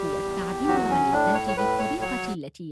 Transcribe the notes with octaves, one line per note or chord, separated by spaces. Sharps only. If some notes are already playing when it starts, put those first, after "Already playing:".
Already playing: G3 G4
E2
F#3 F#4
C#4
A2 D4
C#5
C#5
A2 B4
C#5
F#3 C#5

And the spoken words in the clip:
هو التعبير عن الذات بالطريقة التي